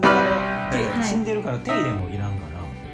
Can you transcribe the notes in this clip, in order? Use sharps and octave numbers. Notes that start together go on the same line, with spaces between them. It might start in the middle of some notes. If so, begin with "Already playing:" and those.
C2 G3 B4 D5 B5 F6
D#4 E5